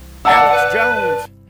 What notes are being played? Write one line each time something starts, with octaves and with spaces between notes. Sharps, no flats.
D5 F#5 A5 E6
B4